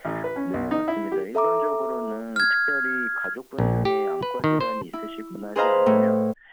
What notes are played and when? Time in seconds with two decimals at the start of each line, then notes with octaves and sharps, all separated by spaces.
0.05 A1
0.24 B4
0.36 C#4
0.54 B1
0.71 D#4
0.88 E4
1.12 G4
1.35 A4 E5 A#5 D6
2.36 F6 G#6
3.59 A#1
3.85 G4
4.23 B4
4.44 D#3
4.61 C5
4.93 E4
5.56 G#4 B4 C5 D#5 F5 A#5
5.86 A2